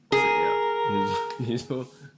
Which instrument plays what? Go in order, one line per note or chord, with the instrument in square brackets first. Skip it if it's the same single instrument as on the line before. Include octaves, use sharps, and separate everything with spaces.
[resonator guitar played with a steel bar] G#4 [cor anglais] A#4